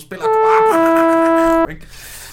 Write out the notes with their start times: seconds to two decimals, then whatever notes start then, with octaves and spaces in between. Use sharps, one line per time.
0.24 A4
0.72 E4